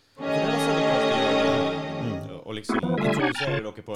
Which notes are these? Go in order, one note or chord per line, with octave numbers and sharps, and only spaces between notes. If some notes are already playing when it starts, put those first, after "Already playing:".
D#3 A3 C#4 G4 D#5
A3 B3 C4 E4 F#4 G#4
E3 F3 B3
D3 G3 A3 F4 E5 G#5
D4 D#4 G4 C#5 F#5 G#5
G5 G#5 A#5 F6 A6
C#3 F4 C#5 A5